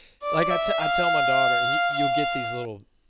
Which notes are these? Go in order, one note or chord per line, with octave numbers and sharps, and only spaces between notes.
D5
E5
F5
F5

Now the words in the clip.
like I, t- I tell my daughter, and you, you'll get these little.